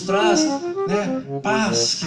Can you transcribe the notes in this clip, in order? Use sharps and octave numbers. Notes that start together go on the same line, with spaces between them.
G4
F4
D#4
C#4
F4
G4
G#4
C4
C#3
C3
A#2